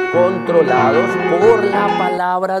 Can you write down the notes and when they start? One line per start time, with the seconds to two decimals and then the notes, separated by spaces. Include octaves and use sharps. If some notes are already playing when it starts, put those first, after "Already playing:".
Already playing: F#4
0.13 A#2
0.46 F3 G#3
0.68 F#4
0.77 A#2 F4
0.93 F#4
1.09 F3 G#3 F#4
1.19 F#4
1.25 G#4
1.41 A#2 F#4
1.56 F#4
1.73 F3 G#3 B3 G#4
1.88 G#4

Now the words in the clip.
controlados por la palabra